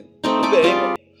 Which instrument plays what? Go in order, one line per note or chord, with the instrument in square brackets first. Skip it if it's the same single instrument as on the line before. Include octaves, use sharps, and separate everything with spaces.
[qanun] A3 C4 D#4
A3 A4 G#5 D6
G3 F4 G#4 D5